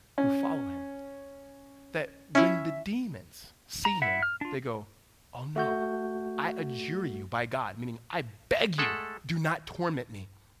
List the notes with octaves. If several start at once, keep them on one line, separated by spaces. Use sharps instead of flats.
C#4
C#4 E4 E5
A#5
E4 E5 F#5
F6
D4 F4
A3 F#4 G6
G#3 A3 A4 F#5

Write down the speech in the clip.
who follow him? that when the demons see him, they go, Oh no, I adjure you by God, meaning I beg you, do not torment me.